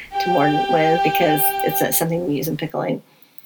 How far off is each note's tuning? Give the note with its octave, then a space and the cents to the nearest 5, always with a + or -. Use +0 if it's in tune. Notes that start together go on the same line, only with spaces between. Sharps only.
G4 +0 G5 +15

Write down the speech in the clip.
to mordant with because it's something we use in pickling.